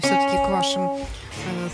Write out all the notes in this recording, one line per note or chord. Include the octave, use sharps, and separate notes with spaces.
C#4